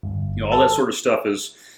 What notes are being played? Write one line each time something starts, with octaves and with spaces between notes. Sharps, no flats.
G1
A4